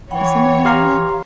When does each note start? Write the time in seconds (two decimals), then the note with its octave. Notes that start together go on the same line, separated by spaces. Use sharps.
0.11 E3 C#5 F#5 G5 B5
0.65 G4 F5 A#5 C6